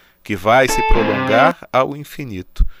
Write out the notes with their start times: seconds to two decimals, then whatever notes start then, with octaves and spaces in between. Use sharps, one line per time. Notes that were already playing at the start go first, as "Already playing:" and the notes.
0.69 A4
0.95 G#3 C4
1.13 C3
1.29 C4